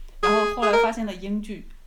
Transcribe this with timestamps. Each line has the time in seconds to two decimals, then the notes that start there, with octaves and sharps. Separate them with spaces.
0.23 G#4
0.62 G#4
0.73 A#4